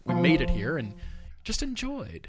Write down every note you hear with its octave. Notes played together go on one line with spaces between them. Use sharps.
F3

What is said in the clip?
we made it here and just enjoyed.